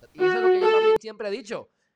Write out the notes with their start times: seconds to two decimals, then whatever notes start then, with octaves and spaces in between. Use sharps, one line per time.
0.19 F#4
0.61 A4